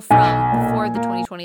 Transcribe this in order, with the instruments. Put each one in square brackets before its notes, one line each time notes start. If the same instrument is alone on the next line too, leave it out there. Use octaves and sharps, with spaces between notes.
[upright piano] B1 [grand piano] G#5
[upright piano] A#2
A#3